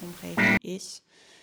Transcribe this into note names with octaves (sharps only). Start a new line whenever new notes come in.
A2 G3 A#3 D4